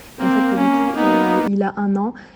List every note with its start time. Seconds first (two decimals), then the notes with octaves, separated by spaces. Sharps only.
0.19 A#3 C4
0.58 C#4
0.97 B3 D#4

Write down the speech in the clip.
Et en fait, pas du tout. il a un an